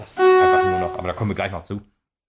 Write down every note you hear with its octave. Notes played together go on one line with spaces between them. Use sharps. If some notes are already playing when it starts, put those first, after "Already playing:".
F#4